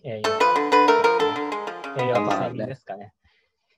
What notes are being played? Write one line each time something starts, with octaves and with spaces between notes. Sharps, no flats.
A3 A4
F3 B4
D3
D3 B4
A3 A#4
F3 A#4
D3 A4
D3
G#3
F3
C#3
B3
G#3
F3